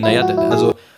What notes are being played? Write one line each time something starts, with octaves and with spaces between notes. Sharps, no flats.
E4
G#2 F3 G#3 F4
F#4
E4
G#4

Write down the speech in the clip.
naja, also